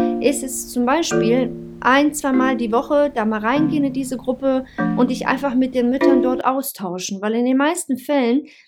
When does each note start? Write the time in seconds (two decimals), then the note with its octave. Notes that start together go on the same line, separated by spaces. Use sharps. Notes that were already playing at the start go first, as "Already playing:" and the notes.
Already playing: A#3 D4 F4 C5 F5
1.11 E3 A#3 F4 A4 D5
2.33 A3 E4 G4
3.56 D3 F3 A3 C4
4.78 F3 A3 D4
6.01 D4 F4 C5 E5